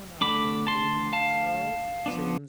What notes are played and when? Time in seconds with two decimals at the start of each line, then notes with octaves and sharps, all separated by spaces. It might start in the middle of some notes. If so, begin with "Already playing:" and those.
0.21 D3 A3 D4 B5 D6
0.67 A5 C6
1.13 F5 A5
2.06 F3 B3 D4